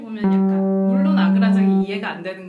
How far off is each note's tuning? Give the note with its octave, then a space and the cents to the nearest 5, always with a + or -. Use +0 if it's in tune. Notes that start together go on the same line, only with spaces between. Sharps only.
G3 -30